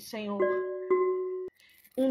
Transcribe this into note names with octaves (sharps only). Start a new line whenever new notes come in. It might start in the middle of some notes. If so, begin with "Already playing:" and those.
F#4 D5
F#4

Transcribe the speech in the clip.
Senhor. Um